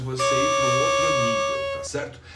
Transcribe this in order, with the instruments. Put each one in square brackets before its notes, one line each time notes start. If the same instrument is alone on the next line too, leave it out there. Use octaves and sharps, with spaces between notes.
[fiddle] C#5 [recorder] D6